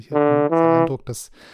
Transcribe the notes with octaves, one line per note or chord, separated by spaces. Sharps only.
D3
E3